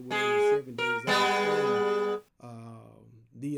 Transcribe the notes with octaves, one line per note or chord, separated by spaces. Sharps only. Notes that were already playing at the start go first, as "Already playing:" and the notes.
G#3 G#4
A#4
G3 G#3 B3